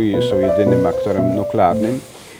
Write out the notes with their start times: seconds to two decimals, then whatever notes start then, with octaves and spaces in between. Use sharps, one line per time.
0.14 B2 B4
0.31 C5
0.43 E5
0.48 D5
0.66 B2 B4
0.93 C5
1.18 B2 E5
1.35 D5
1.70 A2 C5